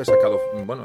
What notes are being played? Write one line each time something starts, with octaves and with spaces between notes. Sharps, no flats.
C5